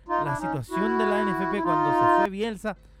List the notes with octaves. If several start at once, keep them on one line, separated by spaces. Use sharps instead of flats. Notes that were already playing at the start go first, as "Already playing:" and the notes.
D#4 F4
D4 E4
C#4 D#4
E4 F#4
E4
D#4 F4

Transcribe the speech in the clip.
la situación de la NFP cuando se fue Bielsa,